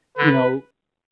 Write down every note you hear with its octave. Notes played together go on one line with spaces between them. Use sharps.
D3 B4